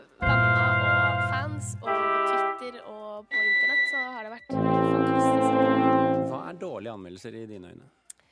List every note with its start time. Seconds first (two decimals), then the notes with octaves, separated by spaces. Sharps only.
0.22 G2 A#2 E3 C5 F5
1.86 G#3 E4 G4
3.32 B6
4.51 A1 C4